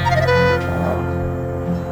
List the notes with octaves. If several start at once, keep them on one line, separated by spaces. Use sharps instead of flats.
A#5
F5
D#5
E5
B4